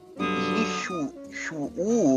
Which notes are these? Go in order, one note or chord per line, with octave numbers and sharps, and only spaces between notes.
G2 D3 F#3 D#6